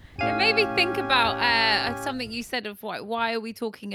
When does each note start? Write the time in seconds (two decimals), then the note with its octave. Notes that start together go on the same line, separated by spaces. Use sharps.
0.19 A2 C#4 G4 F5 G#5 D#7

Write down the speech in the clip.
it made me think about uh, something you said of why, why are we talking